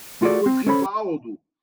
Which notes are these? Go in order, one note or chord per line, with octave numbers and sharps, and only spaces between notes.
A3 F4 F#4 G#4 A4 D5
C4
C#4 A4 C5 C#5 G#5 B5